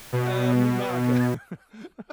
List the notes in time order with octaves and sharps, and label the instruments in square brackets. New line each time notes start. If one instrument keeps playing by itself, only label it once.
[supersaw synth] B2